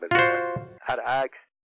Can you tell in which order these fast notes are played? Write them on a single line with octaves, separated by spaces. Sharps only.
F4 F#4 C5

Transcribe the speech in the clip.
بزند. هر عکس